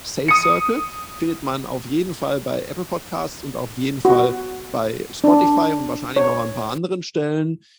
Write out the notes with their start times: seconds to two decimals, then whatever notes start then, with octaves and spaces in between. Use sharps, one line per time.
0.28 D#6 C#7
4.05 F#4
5.24 D4
6.16 C#5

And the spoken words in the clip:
Sales Circle findet man auf jeden Fall bei Apple Podcasts und auf jeden Fall bei Spotify und wahrscheinlich noch an ein paar anderen Stellen.